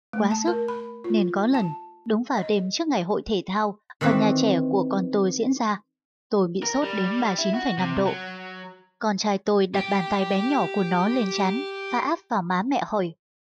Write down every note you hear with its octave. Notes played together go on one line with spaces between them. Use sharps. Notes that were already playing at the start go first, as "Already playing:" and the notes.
A3
A5
A#4
B5
F4
A5
D#5
D#3 E3 C4 B4
A#4
G3
E4
F#4
C3
F#3
G4 G5